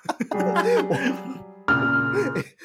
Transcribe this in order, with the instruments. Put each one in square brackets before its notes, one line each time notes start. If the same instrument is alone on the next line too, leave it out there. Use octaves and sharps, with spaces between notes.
[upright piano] F#3 G3 G#4
[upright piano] A#2 C#3 [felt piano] F6